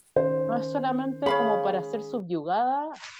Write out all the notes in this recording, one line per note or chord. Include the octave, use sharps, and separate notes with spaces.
D#3 C#4 C5
G#4 C#5 F5 B5